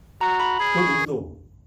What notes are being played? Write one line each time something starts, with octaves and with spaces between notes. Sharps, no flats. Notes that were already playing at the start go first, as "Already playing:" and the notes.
F#4 A#5
B5
G#4 B5
C#6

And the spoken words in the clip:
그 누구도